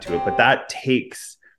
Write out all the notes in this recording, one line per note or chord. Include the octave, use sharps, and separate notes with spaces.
F#3 C4 D#4 G4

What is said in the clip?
to it but that takes